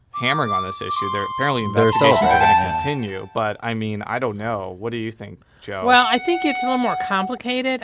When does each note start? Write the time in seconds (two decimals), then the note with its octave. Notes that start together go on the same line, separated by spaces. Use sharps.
0.14 D6
0.88 D6
0.96 C6
1.78 C6
1.93 A5
2.00 B5
2.12 E5
2.22 F#5
2.31 G5
2.40 A5
5.91 F#5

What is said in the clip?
hammering on this issue, they're apparently investigations are going to yeah. continue. But, I mean, I don't know. What do you think, Joe? Well, I think it's a little more complicated.